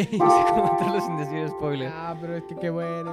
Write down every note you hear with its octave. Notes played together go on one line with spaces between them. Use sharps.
F4 G4 A4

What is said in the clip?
no sé cómo meterlo sin decir spoiler. Ah, pero es que qué bueno.